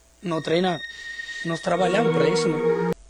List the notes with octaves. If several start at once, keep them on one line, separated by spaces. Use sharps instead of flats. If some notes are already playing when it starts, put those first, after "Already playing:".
A#6
A#6
E3 B3 A#4 C#6
F3 G#4 A#4